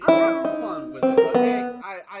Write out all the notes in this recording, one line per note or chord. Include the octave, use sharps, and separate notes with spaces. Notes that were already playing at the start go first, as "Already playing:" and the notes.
E4
D#4
C4
A#4
B3